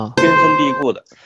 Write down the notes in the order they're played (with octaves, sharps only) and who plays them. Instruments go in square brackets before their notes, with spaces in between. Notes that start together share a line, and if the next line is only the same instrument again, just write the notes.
[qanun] C5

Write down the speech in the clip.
根深蒂固的。